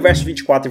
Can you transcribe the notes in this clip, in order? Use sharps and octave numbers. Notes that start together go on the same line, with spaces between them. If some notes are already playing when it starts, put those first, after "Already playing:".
Already playing: C#4
D#2 C#3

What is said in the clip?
verso 24